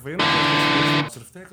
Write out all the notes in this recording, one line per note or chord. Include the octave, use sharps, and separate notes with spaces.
D3 E3